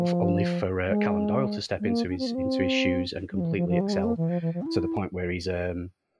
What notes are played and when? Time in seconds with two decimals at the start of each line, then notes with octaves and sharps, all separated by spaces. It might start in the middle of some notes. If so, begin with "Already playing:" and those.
Already playing: F3
0.88 G#3
1.80 G#3
1.86 A#3
2.10 C#4
2.19 C4
2.26 A#3
2.35 C4
3.32 G3
3.40 F3
3.44 E3
3.57 F3
3.68 F3
3.81 G3
3.88 G#3
3.93 G3
4.05 A#3
4.17 E3
4.29 F3
4.42 E3
4.54 F3
4.62 C#4
4.66 E4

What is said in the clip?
only for uh, Callum Doyle to step into his into his shoes and completely excel to the point where he's um,